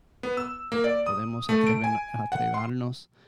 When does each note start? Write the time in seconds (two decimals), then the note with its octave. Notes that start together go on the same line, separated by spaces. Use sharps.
0.23 B3
0.37 E6
0.72 A#3
0.84 D5
1.07 D#6
1.49 A3
1.67 D7
1.84 G#5
2.32 F#5
2.54 C6